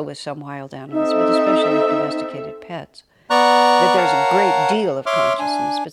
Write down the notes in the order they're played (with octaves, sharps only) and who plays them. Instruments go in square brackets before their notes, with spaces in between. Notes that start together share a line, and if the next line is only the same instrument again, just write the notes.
[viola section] C4 A4 E5 [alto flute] D#4
[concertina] B3 D5 A#5 C#6 F#6
A#4 C#5 F5 F#5 A5 A#5
C#5 E5 C6 D6 F6
D4 G#5